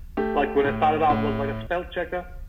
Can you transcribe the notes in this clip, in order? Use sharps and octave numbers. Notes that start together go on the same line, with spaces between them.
A3 G4
A2
A2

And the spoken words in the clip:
like when I started out, was like a spell checker.